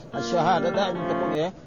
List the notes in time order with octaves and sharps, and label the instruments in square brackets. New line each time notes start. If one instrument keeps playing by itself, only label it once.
[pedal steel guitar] A#3 [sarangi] F4
[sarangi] G3
[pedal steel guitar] A3
A#3
[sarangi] F3 [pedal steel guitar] A3 C#4